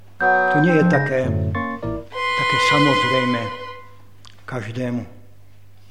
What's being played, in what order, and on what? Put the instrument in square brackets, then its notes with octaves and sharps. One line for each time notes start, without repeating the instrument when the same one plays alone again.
[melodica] F#3 B3 [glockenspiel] G6
[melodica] C4
[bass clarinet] F3
[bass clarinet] C#3 [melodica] G#3 [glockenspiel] A#6
[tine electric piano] F#2 A2 D3 F#3 A3
A#3 C#4 C6 C#6 A6
A1 A#2 E4 A#4 D5
[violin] B4 C6